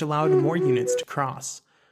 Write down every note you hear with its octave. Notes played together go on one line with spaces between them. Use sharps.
F#4
E4
F#4
B4